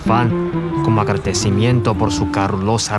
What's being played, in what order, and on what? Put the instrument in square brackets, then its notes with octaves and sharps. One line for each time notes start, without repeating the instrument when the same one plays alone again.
[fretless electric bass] G3 [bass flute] E4
[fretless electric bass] E3
[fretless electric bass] F3 [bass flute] F4
[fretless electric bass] E3 [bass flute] E4
[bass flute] F4
E4
[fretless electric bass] D3
[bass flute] G4
[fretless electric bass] F2 [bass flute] G4
[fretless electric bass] G2 [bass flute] F4
[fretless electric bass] A2 [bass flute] E4
[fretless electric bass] B2 [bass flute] F4
[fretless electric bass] G2
[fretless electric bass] F2 [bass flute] D4
[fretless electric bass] F2
E2